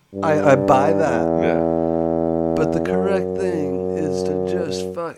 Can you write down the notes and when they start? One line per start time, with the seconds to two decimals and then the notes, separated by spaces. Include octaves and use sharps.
0.14 G2
1.05 E2
2.86 F#2
4.66 F#2